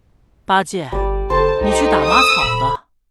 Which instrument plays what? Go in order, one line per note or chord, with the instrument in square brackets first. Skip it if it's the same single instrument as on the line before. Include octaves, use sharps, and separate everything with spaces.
[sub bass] G1 [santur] G3 D5
[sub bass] F#1 [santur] A4 C5 [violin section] A5
[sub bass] C2 [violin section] D#4 G4
[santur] C#6 [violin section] D#6 E6
[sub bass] D#1 [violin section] B5